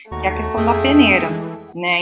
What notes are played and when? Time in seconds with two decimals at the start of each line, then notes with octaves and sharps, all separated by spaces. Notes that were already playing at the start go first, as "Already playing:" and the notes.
0.12 D#2 A3 F#4 A#5 C#6
0.57 F2 G#3 E5 G5 D#6
1.28 E3